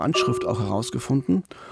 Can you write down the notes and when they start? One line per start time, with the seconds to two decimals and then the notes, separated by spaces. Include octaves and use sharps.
0.14 F#4 D#5 D6 F7